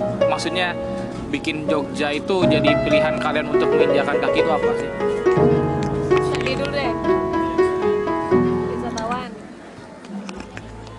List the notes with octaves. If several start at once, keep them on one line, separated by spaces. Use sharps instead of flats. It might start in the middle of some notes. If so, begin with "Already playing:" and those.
Already playing: B1 A#2 D#5
C#5
C#5
C#2 B2 G#3 D#4 D#5
E5
D#5
F#4
G#4
A#4
B4
C#5
B4
C#5
B4
A#4
G#4
F#4
F#1 E2 D#3 A#3 G#4
F#4
E4
E4
F#4
E4
F#4
G#4
E4
E2 B2 F#3 F#4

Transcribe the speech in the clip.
maksudnya bikin Jogja itu jadi pilihan kalian untuk menginjakan kaki itu apa sih? Sandi dulu deh. Wisatawan.